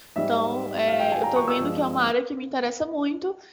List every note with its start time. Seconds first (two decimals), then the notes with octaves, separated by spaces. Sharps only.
0.16 G#2 G3 E5
0.88 F5
1.00 G5
1.12 G#5
1.23 A#5
1.36 C#6
1.48 E6
1.60 G2 F3 G#3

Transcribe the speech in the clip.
Então, é, eu estou vendo que é uma área que me interessa muito